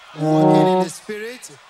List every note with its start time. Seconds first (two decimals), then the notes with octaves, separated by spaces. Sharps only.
0.16 D#3
0.37 F#3